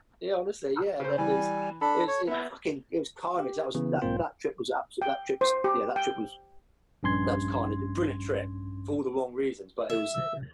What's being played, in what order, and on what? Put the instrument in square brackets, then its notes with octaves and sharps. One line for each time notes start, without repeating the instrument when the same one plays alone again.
[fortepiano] C#3 C5
[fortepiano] E3 [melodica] G3 G#5
[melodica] D4 B5 [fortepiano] A4
[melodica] C#5
[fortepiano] B3 E5 [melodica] E4
[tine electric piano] G4
[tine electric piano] C#3 [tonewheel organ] E3 B3
[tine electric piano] B1 G#2 F4 [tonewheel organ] A#3 C4 G5
[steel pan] G5
C5
G4
G5
[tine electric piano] A#1 G2 C#4 C6 G#6
[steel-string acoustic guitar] E5
[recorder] E6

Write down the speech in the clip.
yeah, honestly, yeah, there is it was it fucking it was carnage. That was that that trip was absolute. That trip was yeah. That trip was that was carnage. A brilliant trip for all the wrong reasons, but it was.